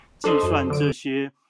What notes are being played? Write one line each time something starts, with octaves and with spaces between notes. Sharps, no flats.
D4 A4 C5 D#5
F#2
D3 D7